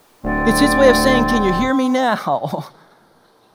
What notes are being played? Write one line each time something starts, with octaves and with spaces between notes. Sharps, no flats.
D1 D2 C4 D5 F#5 G#5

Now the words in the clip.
It's his way of saying, Can you hear me now?